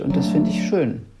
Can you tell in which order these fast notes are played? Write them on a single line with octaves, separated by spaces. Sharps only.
F#3 D4 B3 A3